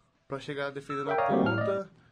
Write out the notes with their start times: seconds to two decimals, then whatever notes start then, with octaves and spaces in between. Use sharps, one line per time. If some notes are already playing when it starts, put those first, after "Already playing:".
0.90 E6
1.07 A#4 E5 G5
1.18 C#5 D5 F5 A#5 D#6
1.30 G3 A3 A#3 C4 F#4 G4
1.44 A2 F6
1.58 D5 D#5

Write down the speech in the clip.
para chegar defendendo a ponta